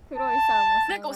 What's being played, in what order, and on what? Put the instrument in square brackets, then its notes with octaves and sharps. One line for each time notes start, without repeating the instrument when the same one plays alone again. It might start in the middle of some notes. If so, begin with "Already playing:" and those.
[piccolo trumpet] A5